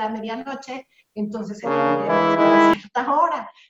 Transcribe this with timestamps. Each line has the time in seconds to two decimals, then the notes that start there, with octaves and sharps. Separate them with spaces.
1.63 C#3 A#3 D4
2.06 E3 G#3 E4
2.37 D#3 G#3 E4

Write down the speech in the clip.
a medianoche, entonces se tienen que acostar a cierta hora.